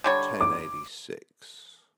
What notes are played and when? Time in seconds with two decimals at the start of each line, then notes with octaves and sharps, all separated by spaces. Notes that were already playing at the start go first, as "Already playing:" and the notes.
0.04 D3 G3 C#5
0.40 D6